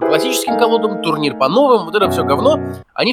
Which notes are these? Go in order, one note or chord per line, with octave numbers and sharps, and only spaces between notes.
E4 G4 G#4 B4 C5 E5
A3 D#4 A#4 F5 G#5
F#2 B2 F#4 E5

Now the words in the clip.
классическим колодам, турнир по новым, вот это все говно. Они